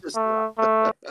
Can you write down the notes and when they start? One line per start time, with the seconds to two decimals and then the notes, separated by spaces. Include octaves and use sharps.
0.15 A3
0.58 A3